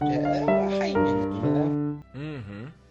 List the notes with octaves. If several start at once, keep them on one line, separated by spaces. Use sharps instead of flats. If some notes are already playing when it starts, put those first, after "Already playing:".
D3 F#5
F5
G3 E5
D5
G2 A#4
D3